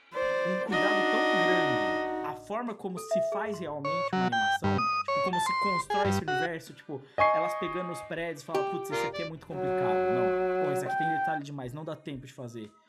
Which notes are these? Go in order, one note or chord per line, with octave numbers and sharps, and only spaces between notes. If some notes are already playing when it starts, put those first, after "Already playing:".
C5 D5
D4 D#4 F#4 D#5
A4
E5
G#4
C6
C#5
F#3
G5
G2
D#6
C#5
A5
C6
G#4
G2
F#4
D#5 G#5 C#6 C7
G4
F4 A#4 D5
D5
F#3
G5